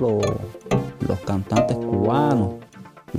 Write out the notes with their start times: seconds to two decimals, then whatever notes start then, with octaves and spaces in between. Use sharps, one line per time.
0.23 D5 C#6
0.71 C#2 A3 G4
1.56 A#2 D4 F4 D#5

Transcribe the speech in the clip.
los, cantantes cubanos. Y